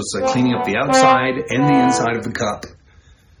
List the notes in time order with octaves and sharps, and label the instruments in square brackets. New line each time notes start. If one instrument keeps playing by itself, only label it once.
[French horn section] F#2 F#3 A3 C4
B3
C4
G2 E3 A3 B3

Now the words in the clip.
it's like cleaning up the outside and the inside of the cup,